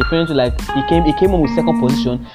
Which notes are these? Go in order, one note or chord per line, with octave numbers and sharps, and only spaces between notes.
F6
G#4
A#3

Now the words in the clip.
the parents like he came he came home with second position